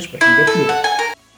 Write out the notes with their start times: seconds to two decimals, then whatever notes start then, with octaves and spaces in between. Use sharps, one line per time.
0.21 E4
0.47 A4
0.69 F#5
0.84 G#5
0.99 A#4